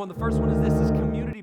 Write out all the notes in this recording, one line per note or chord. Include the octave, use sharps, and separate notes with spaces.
D2 D#3